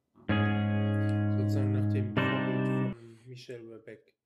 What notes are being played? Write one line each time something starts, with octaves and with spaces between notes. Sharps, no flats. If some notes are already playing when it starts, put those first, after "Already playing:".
G#2 C#4 G#4
C3 G3 D4 D#4 C5